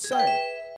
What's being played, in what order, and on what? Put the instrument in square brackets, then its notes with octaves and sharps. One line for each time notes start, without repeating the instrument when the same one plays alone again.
[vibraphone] G#4
G5
B4
E5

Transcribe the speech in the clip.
saying?